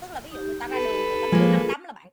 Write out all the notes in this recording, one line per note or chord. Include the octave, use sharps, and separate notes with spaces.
D#4 G4
A4 B4
F3 G#3 A#3 F4 G#4 A#4